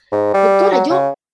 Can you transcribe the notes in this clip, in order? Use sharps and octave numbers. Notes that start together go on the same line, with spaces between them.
G#2
G3
F#3
C#3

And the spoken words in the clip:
doctora, yo,